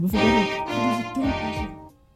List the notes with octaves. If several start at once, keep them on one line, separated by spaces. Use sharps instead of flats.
A2 G3 C4 D#4 G4
A#2 A3 D4 F4
F2 D#3 A3 D4 D#4 G4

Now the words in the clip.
Hvorfor gør de ikke? Fordi det er dumt, altså.